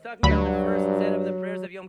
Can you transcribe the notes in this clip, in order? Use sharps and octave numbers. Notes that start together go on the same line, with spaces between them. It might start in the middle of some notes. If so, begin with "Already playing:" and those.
D2 G2 F#3 B5